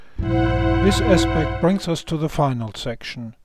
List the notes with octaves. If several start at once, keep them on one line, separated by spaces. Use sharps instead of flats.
A#1 G2 E4 C5 F#5